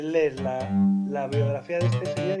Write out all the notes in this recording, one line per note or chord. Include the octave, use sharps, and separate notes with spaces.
F#2
G2
A#2
A#2
B2
D3
D3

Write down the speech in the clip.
lees la, la biografía de este señor